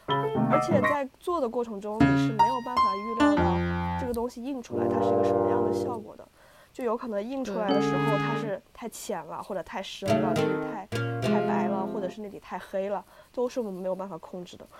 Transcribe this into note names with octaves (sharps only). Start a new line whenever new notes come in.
C#3 B5 E6 A6 G7
A4
C3 D#3 A3 A#3
D#5 F#5 D6 E6 C7
G2 B2 D4
D#5 C6 C#6 A#6 B6 D7
C#3
A#5
C6
D4
F2
G2 A#2
D3 G#3 C#4 G#4 A4 F#5
D#2 C#3 A3
D#3 C4 A4
A#2 C#4
C3 F3 G#3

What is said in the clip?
而且在做的过程中，你是没有办法预料到这个东西印出来它是一个什么样的效果的。就有可能印出来的时候，它是太浅了，或者太深了，这里太太白了，或者是那里太黑了，都是我们没有办法控制的。